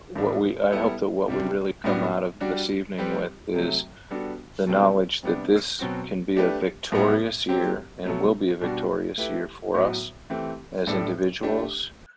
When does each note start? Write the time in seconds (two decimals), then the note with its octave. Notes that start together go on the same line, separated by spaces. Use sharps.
0.15 A2 E3 A3 D4
0.71 G3 B3 E4 A4
1.28 C3 G3 D4
1.84 A2 G3 B3 D4 F#4
2.40 G3 D4 F#4
2.98 G3 C4 G4 B4
3.54 C3 F#3 A3
4.10 G3 B3 D4 F#4 A4
4.67 B2 F#3 A3 C4 G4
5.23 C3 G3 B3 D4
5.79 B2 F#3 C4 F#4
6.36 A3 D4 G4 B4
6.92 A2 G3 B3 E4
7.49 F#3 C4 G4
8.05 B2 F#3 A3
8.61 B2 G3 D4 F#4
9.18 A3 E4 G4 B4
9.74 A2 F#3 B3 F#4 B4
10.30 E3 A3 C4 G4
10.87 A2 G3 D4 A4
11.43 A3 D4 G4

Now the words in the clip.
what we I hope that what we really come out of this evening with is the knowledge that this can be a victorious year and will be a victorious year for us as individuals,